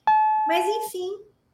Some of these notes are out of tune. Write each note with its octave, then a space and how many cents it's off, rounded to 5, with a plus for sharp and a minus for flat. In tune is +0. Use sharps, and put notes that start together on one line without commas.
A5 -35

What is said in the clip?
Mas enfim,